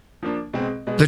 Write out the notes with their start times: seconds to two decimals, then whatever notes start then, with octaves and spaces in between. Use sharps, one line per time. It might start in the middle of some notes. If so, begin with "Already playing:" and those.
0.23 F3 A#3 D4
0.53 B2 G#3 C4
0.87 B2 G#3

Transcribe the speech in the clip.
The